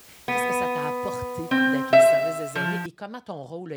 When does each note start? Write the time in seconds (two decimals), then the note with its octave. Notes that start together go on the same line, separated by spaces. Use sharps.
0.28 B3
1.51 C4
1.93 E5
2.55 F3